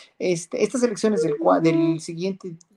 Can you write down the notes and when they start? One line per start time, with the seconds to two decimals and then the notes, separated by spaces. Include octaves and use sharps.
1.15 A#4
1.27 A4
1.38 E4
1.49 C#4
1.61 E4